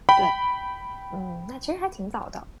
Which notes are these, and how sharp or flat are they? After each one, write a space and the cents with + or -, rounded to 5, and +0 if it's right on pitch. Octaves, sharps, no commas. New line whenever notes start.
G5 -15 B5 +0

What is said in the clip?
对，嗯，那其实还挺早的。